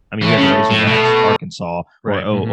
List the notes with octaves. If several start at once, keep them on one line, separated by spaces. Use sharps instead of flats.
A2 E3 A3
C#3
A2
B2 A3 A4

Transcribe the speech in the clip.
I mean, we have the Razorbacks, Arkansas, Right, or, o, mhm.